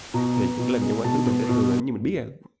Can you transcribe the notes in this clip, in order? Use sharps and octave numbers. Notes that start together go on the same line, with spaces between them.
B2 A#5
B3
B2
G#3
B2 A5
B3
B2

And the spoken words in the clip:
thì những lần trong quá khứ mình sẽ thường là như mình biết là